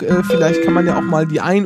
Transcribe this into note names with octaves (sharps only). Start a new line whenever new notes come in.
G3
B4
E4
C4
G3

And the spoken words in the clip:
Äh, vielleicht kann man ja auch mal die ein